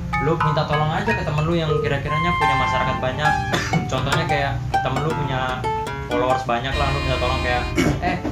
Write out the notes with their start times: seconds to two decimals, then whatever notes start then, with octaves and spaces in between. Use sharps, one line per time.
0.13 G#5 D#6 A6 C#7
0.40 A5 B5 C6 D#6 E6 F#6
0.73 D#6 G#6 C#7 F#7
1.07 A#5 G#6 A#6 D#7
1.38 E7
1.68 A4 A#4 D#6
2.08 C6
2.41 G5 A5
3.25 G5 G#5 G#6
3.73 F#5
3.98 E2
4.14 F3
4.29 G5
4.74 G5
4.96 F#5
5.10 F2
5.49 G#2
5.64 A4
5.87 C#3
6.11 D4
6.30 G5
6.71 G1 D#2 D#4 F4 A#6